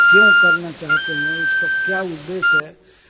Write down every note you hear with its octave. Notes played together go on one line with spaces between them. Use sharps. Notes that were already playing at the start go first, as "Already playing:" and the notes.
Already playing: F6
F6
G6
F6